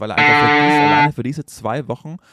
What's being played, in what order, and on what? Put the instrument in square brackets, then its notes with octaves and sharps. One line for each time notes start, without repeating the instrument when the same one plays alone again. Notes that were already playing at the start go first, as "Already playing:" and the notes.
[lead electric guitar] D3